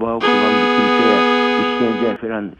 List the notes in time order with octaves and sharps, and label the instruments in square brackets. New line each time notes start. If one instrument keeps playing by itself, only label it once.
[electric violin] B3 G#4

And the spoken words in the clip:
bağ kuran bir kimseye işkence falan